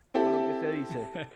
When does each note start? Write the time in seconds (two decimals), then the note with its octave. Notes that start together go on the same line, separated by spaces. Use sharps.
0.14 C4 E4 G4 A4